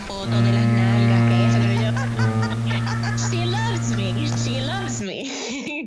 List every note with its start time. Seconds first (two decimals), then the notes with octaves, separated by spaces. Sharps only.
0.25 A#2
2.13 A2
2.61 A#2